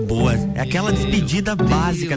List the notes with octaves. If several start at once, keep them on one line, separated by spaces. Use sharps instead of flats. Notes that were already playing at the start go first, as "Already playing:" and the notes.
Already playing: A4
D2 D3 G3
C#2 B2 G3 G4
C#2 C#3 F#3 A3 F#4